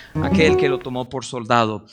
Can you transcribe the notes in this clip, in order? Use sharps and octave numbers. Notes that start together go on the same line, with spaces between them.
D#3
C#4
G3
C#4
F#4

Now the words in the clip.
aquel que lo tomó por soldado.